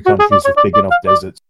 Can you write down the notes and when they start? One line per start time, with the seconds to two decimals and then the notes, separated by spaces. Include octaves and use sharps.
0.06 F#4
0.19 G#4
0.32 D5
0.45 C#5
0.57 D5
0.74 D5
0.91 F5
1.08 D5